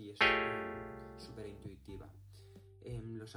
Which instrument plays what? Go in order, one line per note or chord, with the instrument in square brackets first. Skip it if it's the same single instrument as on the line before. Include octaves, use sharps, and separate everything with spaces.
[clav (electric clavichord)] A3 F4 G4 G#4 C#5 D#5